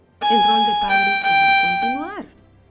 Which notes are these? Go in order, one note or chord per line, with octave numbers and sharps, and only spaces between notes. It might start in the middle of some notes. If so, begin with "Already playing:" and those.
G#5
G5
G5